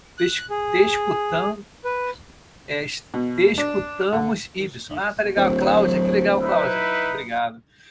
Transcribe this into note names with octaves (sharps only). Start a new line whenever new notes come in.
F#6
G#4
B4
B2
D4
D3
D1 F#3 C5
D#4 E4 B4